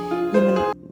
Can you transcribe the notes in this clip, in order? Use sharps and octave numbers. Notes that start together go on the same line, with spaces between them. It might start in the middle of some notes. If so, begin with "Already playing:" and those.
Already playing: G#4
F4
C5
G#4